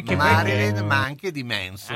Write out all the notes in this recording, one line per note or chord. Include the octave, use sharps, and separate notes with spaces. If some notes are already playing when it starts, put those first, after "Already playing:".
F#2
G#2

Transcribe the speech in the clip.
Marilyn perché- ma anche di Manson.